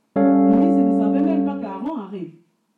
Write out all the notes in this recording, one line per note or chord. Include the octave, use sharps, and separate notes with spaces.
G3 C#4 A4 C#5 F5